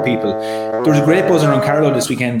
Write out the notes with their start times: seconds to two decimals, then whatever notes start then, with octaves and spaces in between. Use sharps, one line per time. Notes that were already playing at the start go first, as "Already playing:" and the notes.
Already playing: A2
0.72 A2
0.79 B2
0.86 A2
1.07 A2
1.42 G#3